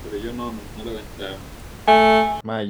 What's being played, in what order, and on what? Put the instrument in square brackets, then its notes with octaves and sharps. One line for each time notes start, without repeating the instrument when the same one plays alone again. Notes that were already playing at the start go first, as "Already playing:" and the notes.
[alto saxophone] A3 [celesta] G#5